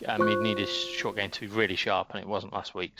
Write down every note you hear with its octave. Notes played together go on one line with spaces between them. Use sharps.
F4 C5 C#6 F#6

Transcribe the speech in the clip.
Um, he'd need his short game to be really sharp, and it wasn't last week.